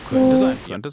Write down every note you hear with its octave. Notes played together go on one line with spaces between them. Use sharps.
C4